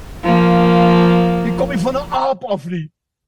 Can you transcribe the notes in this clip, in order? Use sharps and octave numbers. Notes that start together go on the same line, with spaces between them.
F3 A#3